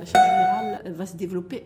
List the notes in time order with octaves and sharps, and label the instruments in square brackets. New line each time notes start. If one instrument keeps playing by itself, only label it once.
[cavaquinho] F#5